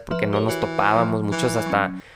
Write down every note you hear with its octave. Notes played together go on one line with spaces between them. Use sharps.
F3 B4 E5
G4 A#4 C#5
E3 F#4
F3
E3
F#3 C#4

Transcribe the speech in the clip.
Porque no nos topábamos, muchos hasta